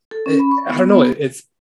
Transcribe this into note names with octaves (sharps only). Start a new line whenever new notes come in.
A4
C#4
B5
C#6
B3
B3